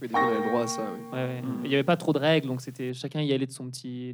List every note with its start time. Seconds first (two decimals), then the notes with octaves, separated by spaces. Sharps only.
0.13 A#3 G5 C#6 A#6